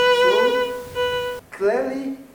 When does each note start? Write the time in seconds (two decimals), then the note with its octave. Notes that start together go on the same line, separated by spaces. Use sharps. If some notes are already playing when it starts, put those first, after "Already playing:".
Already playing: B4
0.95 B4